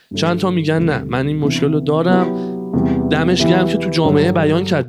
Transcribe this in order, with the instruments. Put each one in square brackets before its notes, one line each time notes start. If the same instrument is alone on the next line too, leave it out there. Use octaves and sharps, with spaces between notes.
[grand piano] G2 D3 F#3 A3
D2 C3 G3
C3 E3 B3 D4
F#3 B3 E4 G4
E2 C3 E3 G3
E3 B3 E4 G4 B4
G2 D3 F#3